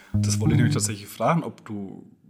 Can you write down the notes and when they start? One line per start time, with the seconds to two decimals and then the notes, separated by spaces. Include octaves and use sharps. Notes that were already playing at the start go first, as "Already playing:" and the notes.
0.14 G#2
0.46 D#3
0.52 G#2 D3 E3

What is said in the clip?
Das wollte ich nämlich tatsächlich fragen, ob du